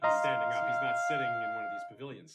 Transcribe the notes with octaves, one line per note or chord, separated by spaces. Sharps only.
D#5 F5 A#5 C6